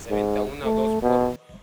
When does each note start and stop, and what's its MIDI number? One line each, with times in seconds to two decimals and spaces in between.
0.10 0.43 44
0.63 1.00 57
1.02 1.29 47